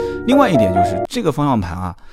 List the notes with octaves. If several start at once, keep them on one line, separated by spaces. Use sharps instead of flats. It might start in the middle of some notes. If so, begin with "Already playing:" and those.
Already playing: D2 A#4
D5
E5
F5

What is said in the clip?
另外一点就是这个方向盘啊，